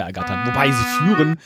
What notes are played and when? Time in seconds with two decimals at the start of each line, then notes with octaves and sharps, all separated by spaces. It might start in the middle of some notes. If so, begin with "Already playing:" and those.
0.20 B3
1.13 F#4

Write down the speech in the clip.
ergattern. Wobei Sie führen.